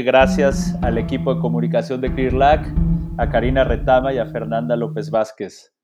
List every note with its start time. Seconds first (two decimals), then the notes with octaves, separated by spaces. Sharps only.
0.20 F#3
0.51 F3
0.82 E3
2.07 E3
2.30 D#3
2.52 D3
2.76 E3
3.22 D3
3.45 D3
3.69 C#3
3.91 D#3